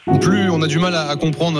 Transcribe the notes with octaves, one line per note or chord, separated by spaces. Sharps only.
G#2 F3 F#4